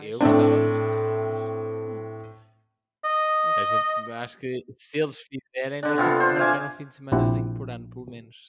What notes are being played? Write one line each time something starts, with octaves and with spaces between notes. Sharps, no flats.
A2 A3 C4 D4
D#5
D3 D4
C3 B3 F4 A4
C5
E5 F5 G#5 D6
A#1 C4 E4 G4 F#5